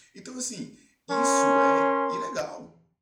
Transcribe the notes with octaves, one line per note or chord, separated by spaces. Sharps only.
C#4 A#4 C6